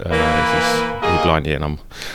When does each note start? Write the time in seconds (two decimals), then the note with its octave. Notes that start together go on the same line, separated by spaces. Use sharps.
0.11 E3 A#3 B4
1.01 G3 A#3 F4 G#4 D#5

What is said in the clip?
siis ei plaani enam